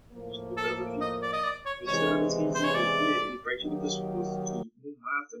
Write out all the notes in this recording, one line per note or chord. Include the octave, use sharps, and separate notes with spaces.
A2 F3 A#3
A4
D#5
D5
D#5
D5
C#5
E2 C3 E3 G#3 C#5
C5
C#5
D5
D#3 F#3 A#3 D#4 G4